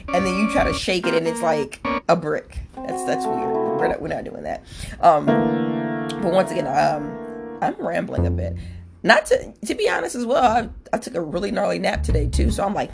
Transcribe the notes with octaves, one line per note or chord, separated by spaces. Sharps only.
C#4 D5
A#3 C4 F4 G4
A#3
A#3 B3 C#4 C#5 D5
C4
F#4
C4
A3
C3
E4
A#3
F#3
D3 E3 A3 A#3
F2
D2
A#1
C#2
G#3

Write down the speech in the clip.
and then you try to shake it, and it's like a brick. That's that's weird. We're not we're not doing that. Um, but once again, um, I'm rambling a bit. Not to to be honest as well, I, I took a really gnarly nap today too, so I'm like